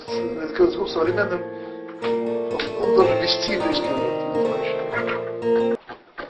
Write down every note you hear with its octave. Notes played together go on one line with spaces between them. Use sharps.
A2 F3 A#3
A2 F3
A#2 G3 A#3
A3
A3
A3
A#3
A2 F3 A3 C4
D4 F4
D#4 G4
D4 F4
C4 D#4
C3 D#3 G3
A#3
A3 C4
A#2 F3
A#3
C4